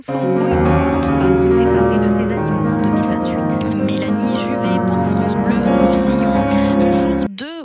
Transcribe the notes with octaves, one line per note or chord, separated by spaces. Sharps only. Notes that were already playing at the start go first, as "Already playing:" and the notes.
C#3 C4
F#3
A#3
D#2
D#2 C#4
D#2
D#2
C#3
F#3
F#3
A#3
A#2
G#3
G#3
G#3
G#3
D#3
G#2
A#3
G#2
A#3 D#4
F2
A#3
D#3
G#2
G#2
G#2 C4
G#2
G#3 A#3
A#2
A#2 A#3
A#2
F#2
F#2
C#3
G#3
G#3 A#3
C2
C2 A#3
F3 C#4
C#2 C4
C#2
C#3
C#2
G#2 C#4
G#2
F3
F3
C#2